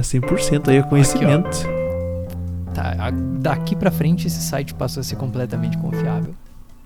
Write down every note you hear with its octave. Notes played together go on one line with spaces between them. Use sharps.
D3 C5
D3
D3 C5
D5
E2 C5
C5
F2
F2
F2
C3
E3 B4
E2
E2
E2
G#2
E3
E3 A4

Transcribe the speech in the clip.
100% aí é conhecimento. Tá, a- daqui pra frente esse site passou a ser completamente confiável.